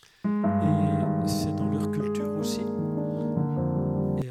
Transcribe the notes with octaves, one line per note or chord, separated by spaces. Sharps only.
G#3
G2
D#3
G#3
G2
D#3
G2
G#3
G#4
G#4
D4
A#3
G#4
D#3
D4
A#3
D3
F2
G3
G3